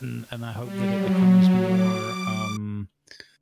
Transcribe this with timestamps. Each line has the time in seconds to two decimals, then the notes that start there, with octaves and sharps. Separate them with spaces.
0.63 G3
0.94 F#3
1.67 D6